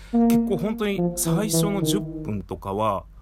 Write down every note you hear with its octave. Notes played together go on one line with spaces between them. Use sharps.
A#3
F3
E3
E3
D#3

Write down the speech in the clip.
結構本当に最初の10分とかは、